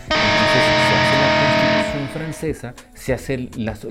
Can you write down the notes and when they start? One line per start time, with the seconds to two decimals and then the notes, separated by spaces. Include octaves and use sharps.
0.11 A3 D#4